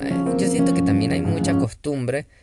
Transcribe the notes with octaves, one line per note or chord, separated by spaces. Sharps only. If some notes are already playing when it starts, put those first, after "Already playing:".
Already playing: C#3
F3 C#4
A#3 C4
F3
F3 C#4
F#2
F3
C#3
G#2
F3
C#4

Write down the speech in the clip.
eh, yo siento que también hay mucha costumbre